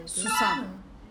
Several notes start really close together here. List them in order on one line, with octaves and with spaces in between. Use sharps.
F6 A5 E6 B5 A6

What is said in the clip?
Susam.